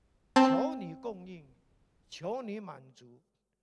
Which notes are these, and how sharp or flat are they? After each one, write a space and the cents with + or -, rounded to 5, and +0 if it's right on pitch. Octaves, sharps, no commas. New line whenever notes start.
C4 +10 A5 +0